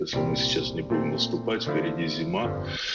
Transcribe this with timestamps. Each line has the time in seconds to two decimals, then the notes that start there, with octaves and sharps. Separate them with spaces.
0.13 C2 A#2 G3 C4 G4
0.90 A#2 A3 C4
1.67 D3 F3 A3 E4
2.44 G1 F2 D3 F3